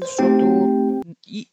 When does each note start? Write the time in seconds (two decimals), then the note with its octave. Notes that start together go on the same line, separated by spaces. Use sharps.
0.02 C5
0.19 A3 C4 D#4 G4 G5